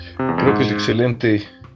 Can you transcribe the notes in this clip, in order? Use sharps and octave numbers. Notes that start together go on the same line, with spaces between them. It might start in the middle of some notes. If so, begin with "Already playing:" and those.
C3
E2
F2
G#2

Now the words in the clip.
Creo que es excelente